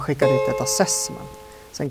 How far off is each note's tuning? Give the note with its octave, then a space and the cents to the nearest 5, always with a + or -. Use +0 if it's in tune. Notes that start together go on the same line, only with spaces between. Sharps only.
A4 -45 C5 +30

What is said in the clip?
skickar ut ett assessment. Sen